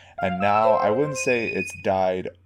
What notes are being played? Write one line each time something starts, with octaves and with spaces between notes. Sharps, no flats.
F5
E6
C5
D#7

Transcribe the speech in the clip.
and now I wouldn't say it's died